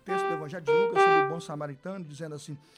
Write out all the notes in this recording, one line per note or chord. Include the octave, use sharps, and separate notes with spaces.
G4
A#4
G4